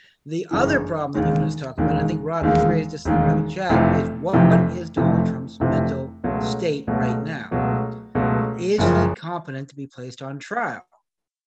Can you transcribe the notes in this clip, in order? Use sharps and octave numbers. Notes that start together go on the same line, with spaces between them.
G1 F#2 C#3 E3
E1 D#2 D#3 G#3
E1 D#2 D#3 G#3
E1 D#2 D#3 G#3
E1 D#2 D#3 G#3
F1 F2 C3 E3 A3
F1 F2 C3 E3 A3
F1 F2 C3 E3 A3
F1 F2 C3 E3 A3
C#2 B2 F#3 A3
C#2 B2 F#3 A3
C#2 B2 F#3 A3
C#2 B2 F#3 A3
F#1 F#2 C#3 F3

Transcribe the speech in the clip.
The other problem that no one is talking about, I think Rob, you raised this in the private chat, is what is Donald Trump's mental state right now? Hmm. Is he competent to be placed on trial?